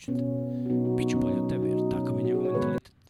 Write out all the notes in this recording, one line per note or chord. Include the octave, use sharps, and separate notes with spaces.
B2 B3 C#4
F#4
B2 F#3 B3 D#4
F#4
D#4
C#4
B2 F#3 C#4
D#4
B2 F#3 C#4
F#4
G#4
C#5
D#3 G#3 B3 B4